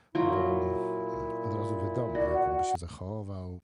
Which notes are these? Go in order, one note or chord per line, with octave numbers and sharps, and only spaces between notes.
A#2 F#3 E4 F4
F#4 D5
F#5